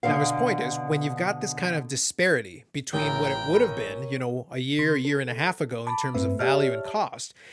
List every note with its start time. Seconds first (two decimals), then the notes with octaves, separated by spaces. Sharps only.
0.03 B2 D3 A4 F5
2.93 A1 A2 A#4 G5
3.53 C#4 A#4 B5
4.79 C#3 C6
5.05 A4
5.87 A5 B5 D6
6.14 G2 A3 C4 B4 E5
6.39 G4 C#5 D5 E5 A5 F6